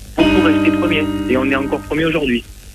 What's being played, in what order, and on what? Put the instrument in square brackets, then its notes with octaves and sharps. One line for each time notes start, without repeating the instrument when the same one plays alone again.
[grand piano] G2 D#4 D#7 F#7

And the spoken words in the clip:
beaucoup resté premier. Et on est encore premier aujourd'hui.